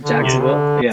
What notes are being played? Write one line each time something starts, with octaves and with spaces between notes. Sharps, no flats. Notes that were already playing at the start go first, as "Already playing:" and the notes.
D3
C3
D3